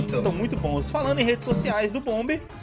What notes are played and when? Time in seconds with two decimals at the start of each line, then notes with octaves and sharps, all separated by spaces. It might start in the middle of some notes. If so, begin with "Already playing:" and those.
Already playing: G#3
0.09 C#3
0.25 E3
0.57 C#2
1.04 C#3
1.51 D#3 G3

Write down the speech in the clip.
Então. Estão muito bons. Falando em redes sociais do Bomb,